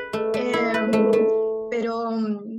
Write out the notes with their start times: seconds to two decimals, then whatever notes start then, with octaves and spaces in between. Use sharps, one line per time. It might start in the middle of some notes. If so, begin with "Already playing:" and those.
Already playing: B4
0.13 A3
0.34 A3
0.53 E4
0.74 B4
0.93 A3
1.13 A3